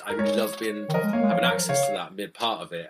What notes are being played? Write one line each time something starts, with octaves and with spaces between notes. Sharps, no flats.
A#4
G#3 C#5
D#3
F3 A#4 D#5
G#3
A#3 C#5 F5
G#3
F3 C#5 F5
F3 C#5
A#4
F3
C#3 C#5 F5